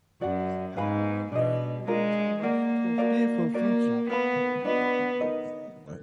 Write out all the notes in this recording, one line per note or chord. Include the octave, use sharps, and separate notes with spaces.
F#2 F#4 D5 F#5
G#2 B4 F5 G#5 B5
B2 D4 G#4 D#5
G#3 D4 F4 A#4
A#3 A#4 D5 F#5
F#4 A#4 D5 F5
A#3 F#4 A#4 D5
B3 A#4 F5 B5
B3 D4 F4 B4 D#5
D#4 A#4 D#5